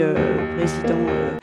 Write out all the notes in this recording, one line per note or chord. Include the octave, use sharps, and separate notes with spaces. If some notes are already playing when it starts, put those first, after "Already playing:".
Already playing: F#3
D#2
D#2
D#2
A#3
D#2